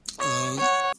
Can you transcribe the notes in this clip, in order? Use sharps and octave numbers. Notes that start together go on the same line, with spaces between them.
C#5
C#5 F#5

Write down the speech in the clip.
Uh,